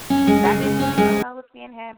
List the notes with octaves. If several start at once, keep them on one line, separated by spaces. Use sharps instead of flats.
C#4
G#3
C#3
C#3
C#4
G#3